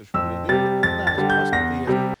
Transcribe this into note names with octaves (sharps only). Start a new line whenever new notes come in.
F2 E6
C3 G3 A6
F2 A6
A6
D3 G3
G6
E2 A#6
C3 G3